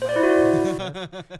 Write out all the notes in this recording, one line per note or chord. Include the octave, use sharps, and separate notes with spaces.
C5
D5
E4
F#4